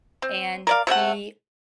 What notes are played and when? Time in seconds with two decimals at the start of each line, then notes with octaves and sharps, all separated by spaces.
0.22 C4
0.67 A#4 D5 F5
0.87 C3 A3 E5 F#5